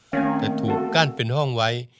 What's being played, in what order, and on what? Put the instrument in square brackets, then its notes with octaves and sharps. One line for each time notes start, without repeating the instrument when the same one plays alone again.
[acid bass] D#3 [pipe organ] A3 A#3 C4 [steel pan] C#4 F5 G#5
[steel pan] F#4 A4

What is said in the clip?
แต่ถูกกั้นเป็นห้องไว้